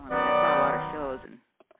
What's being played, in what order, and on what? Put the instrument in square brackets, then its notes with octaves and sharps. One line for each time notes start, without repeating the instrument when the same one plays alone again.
[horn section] D#3 F#3 B3 D5